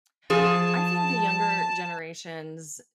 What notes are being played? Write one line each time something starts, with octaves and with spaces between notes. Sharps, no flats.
F3 G#4 A5